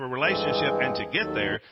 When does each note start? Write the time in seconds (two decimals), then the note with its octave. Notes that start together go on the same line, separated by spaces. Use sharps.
0.22 G2 E3 G#3 C4 A4
0.41 A4
0.53 G#4
0.83 G#4
1.14 D#2 D#3 F#3 A4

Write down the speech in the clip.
a relationship and to get there,